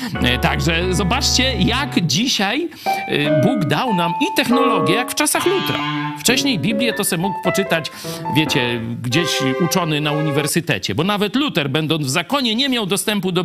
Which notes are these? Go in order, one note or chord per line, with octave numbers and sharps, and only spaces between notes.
D2 F3 A3 C4 F#4 C#5 F#5
C3 B3
G5
D4 D#4
A5
C#4 A#4 D#5 G#5 C#6
D3
C#3
C#4
A6
A5
E5
C5
E3
A5
F2
G4 C5
G#4 C#5